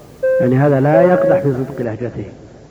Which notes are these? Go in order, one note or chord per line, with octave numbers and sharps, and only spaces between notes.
C5
C#5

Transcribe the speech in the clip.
يعني هذا لا يقدح في صدق لهجته.